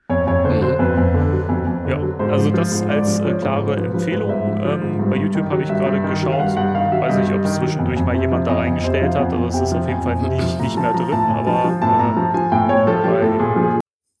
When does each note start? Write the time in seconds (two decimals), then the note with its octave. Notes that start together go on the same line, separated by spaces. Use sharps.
0.10 F2 C#5
0.27 F2 C#5
0.44 D3 C5
0.61 F#3 C5
0.79 F2 B4
0.98 F2
1.14 D3
1.32 F#3
1.49 F2
1.67 F2
1.85 D3
2.02 F#3
2.19 G#2 C5
2.37 F3
2.54 F3
2.72 G#2
2.89 G#2 D5
3.07 F3
3.25 F3 C#5
3.42 G#2
3.59 G#2 C5
3.77 F3 B4
3.94 F3 B4
4.11 G#2 B4
4.29 G#2 E5
4.47 F3
4.65 F3
4.82 G#2
5.00 G2
5.16 G2
5.35 D#3
5.52 F#3
5.69 G2 E5
5.87 G2
6.04 D#3
6.22 F#3
6.32 F5
6.39 G2 F#5
6.57 G2 F#5
6.74 D#3 F5
6.92 F#3 E5
7.09 G2 D#5
7.27 G2
7.45 D#3
7.62 F#3
7.79 F2
7.97 F2
8.14 C3
8.32 F3
8.49 F2 D#5
8.67 F2 D#5
8.84 C3 C5
9.01 F3 F5
9.19 F2 F#5
9.37 F2
9.54 C3 G5
9.72 F3
9.89 F2 G#5
10.07 F2
10.24 C3
10.42 F3
10.59 A2 A#5
10.77 F3 A5
10.94 F3 A#5
11.12 A2 A5
11.29 A2 G#5
11.47 F3 A5
11.64 F3
11.82 A2 A5
11.99 A2 A#5
12.17 F3 A5
12.34 F3 G#5
12.52 A2 G5
12.69 A2 C#5
12.87 F3 A4
13.04 F3 G4
13.22 A2 A4
13.39 A#2 G#4
13.56 F3
13.63 G#4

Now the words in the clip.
Mhm. Ja, also das als äh, klare Empfehlung. Ähm, bei YouTube habe ich gerade geschaut, weiß nicht, ob es zwischendurch mal jemand da reingestellt hat, aber es ist auf jeden Fall nicht, nicht mehr drin, aber ähm, bei